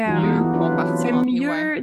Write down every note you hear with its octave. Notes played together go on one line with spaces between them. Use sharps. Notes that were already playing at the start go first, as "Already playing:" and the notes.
E3 D#4 F4 F#4
B3 F#4 A4
E4 G4
F#3 D4 E4 F4 B4
C4